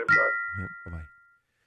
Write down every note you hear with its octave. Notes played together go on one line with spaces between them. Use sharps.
F6 A#6 B6